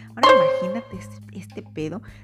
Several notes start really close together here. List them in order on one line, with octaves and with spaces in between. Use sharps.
C6 C#5 C5